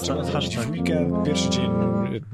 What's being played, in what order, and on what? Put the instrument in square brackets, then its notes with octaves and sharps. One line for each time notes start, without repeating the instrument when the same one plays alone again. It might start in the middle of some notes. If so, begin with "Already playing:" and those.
Already playing: [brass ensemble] F2
[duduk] D#3
G3
A3
[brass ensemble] F2 [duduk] A#3
[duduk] B3
G#3
G3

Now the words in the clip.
trzeba zrobić hashtag. w weekend. Pierwszy dzień y,